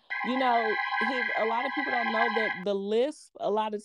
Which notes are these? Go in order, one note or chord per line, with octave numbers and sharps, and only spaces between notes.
G5 G#5 B5 C6